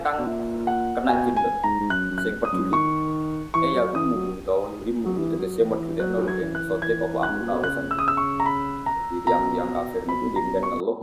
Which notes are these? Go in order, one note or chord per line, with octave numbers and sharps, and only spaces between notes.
B2
A#2 E5
F#5
B2 G#5
G#5
G#2 A#5
G#2
F#2 F#6
F#2
F#6
D#6
F#2
D#3 C#6
E3 C#6
F#3
E3 D#6
F#3
F#3
E3
F#3
E3
E3
F#3 F#6
F#3 G#6
E3
F#6
E3 G#6
F#6
G#2
A#2
B2
C#3 F#6
E6
D#6
E6
C#6
A#5
B5
A#5
B2 A#5
B2 B5
A#5
C#6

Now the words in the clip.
kang kena jinut sing peduli. Eh ya humuhu tau yuhimuhu tegese medulekno ing sotik apa ampuna urusan kita. Jadi tiang-tiang kafir niku jengben ngeluh